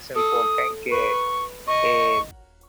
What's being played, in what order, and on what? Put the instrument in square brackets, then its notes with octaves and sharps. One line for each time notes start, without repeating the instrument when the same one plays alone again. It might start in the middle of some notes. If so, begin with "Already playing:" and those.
[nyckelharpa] A4 [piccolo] D#6
[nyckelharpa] B4 [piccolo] C#6
[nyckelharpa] D#5 [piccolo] C#6